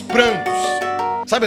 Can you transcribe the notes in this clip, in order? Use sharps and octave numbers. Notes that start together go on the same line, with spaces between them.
F#4 F5
D5
F#4 D#5
D5
F#4 E5
A#4